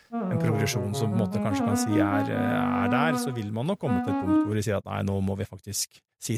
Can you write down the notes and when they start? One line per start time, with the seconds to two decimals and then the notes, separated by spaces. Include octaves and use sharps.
0.13 A#3
0.24 F#3
0.33 E3
0.48 D#3
0.52 C#3
0.71 B2
0.92 C#3
1.11 F#3
1.31 G#3
1.50 C#4
1.61 A#3
1.70 B3
1.90 D#4
2.10 C#4
2.30 B3
3.86 B3
4.07 C#4
4.26 D#4